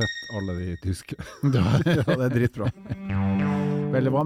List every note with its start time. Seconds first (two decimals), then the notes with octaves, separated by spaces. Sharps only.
0.01 A#6
2.74 G3
3.09 G2
3.39 D3